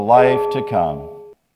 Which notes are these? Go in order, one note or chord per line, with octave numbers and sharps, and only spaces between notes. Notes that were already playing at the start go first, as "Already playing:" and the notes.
G#4 D5 A5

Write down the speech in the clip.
life to come.